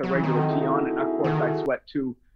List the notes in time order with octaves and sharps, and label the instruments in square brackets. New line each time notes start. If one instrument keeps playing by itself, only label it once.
[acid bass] F#3
E3
[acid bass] D#3 [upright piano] C4 D#4
[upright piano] F#4 A4
E4 G#4
E4 G#4
F#4 A4
E4 G#4
G#4
[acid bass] D#3 [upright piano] F#4 A4
[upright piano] E4 G#4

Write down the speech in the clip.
a regular tee on, and of course I sweat too.